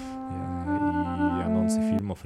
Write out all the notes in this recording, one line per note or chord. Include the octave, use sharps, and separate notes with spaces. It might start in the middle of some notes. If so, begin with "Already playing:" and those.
Already playing: C4
D4
D4
D4
C4
D4
C4
A3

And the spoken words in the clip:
и анонсы фильмов,